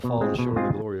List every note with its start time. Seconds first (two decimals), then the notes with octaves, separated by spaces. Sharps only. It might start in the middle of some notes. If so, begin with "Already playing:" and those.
0.04 B2
0.20 G#3 C4 F4 G#4
0.39 B2
0.56 G#3 C4 F4 G#4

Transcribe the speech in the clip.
fallen short of the glory